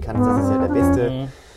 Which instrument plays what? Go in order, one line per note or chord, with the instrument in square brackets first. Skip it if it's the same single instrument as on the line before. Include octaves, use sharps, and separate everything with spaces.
[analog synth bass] G#2 [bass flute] B3
[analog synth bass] G#2
[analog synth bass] G2 [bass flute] C#4
[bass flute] C4
[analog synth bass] F2
[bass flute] D4
C#4
[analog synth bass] F2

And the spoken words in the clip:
kannst, das ist ja der beste,